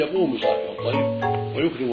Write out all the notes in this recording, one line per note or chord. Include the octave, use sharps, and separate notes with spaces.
A3
A4 B4 C5 D5 E5 G#5
A2 B4
A#3 C#4 C#5 A5 A#5
F#2 A2 G#4 F#5 G5 G#6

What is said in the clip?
يقوم يصافح الضيف ويكرم